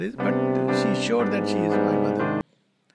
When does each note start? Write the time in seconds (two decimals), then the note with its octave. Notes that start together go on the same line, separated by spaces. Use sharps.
0.18 C3 G3 B3 D4
0.68 G3 B3 D4
1.19 G#2 G3 B3 D4
1.70 G3 B3 D4
2.19 C3 D#3 G#3 D4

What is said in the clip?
is, but she's sure that she is my mother.